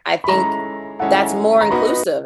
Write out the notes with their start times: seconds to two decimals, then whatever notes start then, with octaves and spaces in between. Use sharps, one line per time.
0.24 B5
0.29 G#3 C#4 E4 A4 A#5
0.99 G#3 C#4 E4 A4 F#5
1.61 A#5
1.71 B3 D#4 F#4 B5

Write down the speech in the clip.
I think that's more inclusive